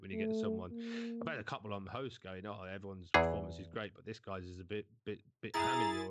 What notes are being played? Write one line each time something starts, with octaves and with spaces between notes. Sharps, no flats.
A3
A#3
E2 E3 G#4
E4 G#4 A#5 A6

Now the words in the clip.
when you get someone. I've had a couple on the host going, "Oh, everyone's performance is great, but this guy's is a bit bit bit hammy or